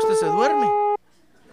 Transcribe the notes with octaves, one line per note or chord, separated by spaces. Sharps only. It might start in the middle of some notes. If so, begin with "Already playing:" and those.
Already playing: A4
G#4